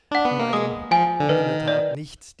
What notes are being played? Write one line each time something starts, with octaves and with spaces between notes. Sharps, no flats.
D4 F#5
B3
A#3
G#3 D#6
F3 G#5
D3
D#3 B4
D5